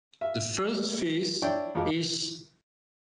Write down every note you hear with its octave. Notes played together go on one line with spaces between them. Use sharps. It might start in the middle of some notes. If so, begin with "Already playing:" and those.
E5 F5
D4 E4 C#5 D5 G5
F2 F3 F#3 G#3 F5 D6